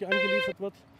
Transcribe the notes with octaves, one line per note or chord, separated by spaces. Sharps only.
C5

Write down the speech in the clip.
angeliefert wird.